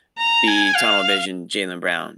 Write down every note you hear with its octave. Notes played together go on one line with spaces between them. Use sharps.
A#5
G#5
F5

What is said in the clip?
be tunnel vision Jaylen Brown.